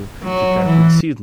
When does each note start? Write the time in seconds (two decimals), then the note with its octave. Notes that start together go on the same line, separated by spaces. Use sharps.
0.23 F#3
0.65 E3